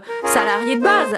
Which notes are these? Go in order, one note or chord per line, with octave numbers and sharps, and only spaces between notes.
A#4
C#4 F4 G#4 A#4
A#3 D#4 G#4 C5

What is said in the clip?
salarié de base.